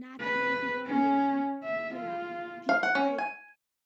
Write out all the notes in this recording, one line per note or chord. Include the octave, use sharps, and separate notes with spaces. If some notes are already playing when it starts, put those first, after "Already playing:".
B4
C#4
E5
F4
F5
F#5
C#4
G#5